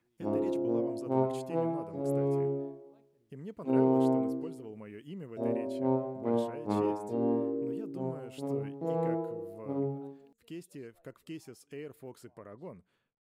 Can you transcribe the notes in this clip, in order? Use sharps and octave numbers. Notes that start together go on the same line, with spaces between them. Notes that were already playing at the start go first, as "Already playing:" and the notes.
G#2 C#4 F4 C5 E5
A#2
C3
E3
C#3 F4 G#4 C#5 E5
C3 C4 E4 G4 A#4
A#2 C4 G4 C#5 E5
C3
A#2
G#2
A#2 C#4 E4 G4 A#4
C3
C#3
E3 F4 A#4 E5
C#3